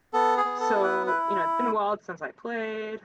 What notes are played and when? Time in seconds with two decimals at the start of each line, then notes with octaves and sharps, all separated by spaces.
0.13 B3 A4
0.37 G#4
0.45 B3
0.60 A4
0.75 E4
0.84 B4
1.06 E4 B4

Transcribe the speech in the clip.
so, you know, it's been a while since I played.